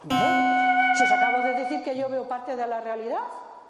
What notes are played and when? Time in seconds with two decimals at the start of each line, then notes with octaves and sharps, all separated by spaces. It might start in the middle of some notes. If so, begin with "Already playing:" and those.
0.11 C4 F#5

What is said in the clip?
Hombre, si os acabo de decir que yo veo parte de la realidad,